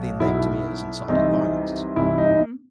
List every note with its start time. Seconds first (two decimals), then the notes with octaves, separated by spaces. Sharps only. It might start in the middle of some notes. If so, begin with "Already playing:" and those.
Already playing: B1
0.20 B1 B2 E4
1.08 C2 C3 E3 D#4
1.96 C2 C3 E3 E4
2.18 D#4